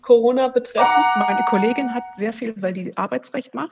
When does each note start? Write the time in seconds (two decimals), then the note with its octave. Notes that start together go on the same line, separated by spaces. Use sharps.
0.78 F#5 A#5 D6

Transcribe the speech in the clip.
Corona betreffen? Meine Kollegin hat sehr viel, weil die Arbeitsrecht macht.